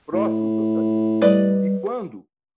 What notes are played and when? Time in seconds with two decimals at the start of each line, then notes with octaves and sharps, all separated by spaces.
0.13 A2
1.22 G3 B4 D5 D#5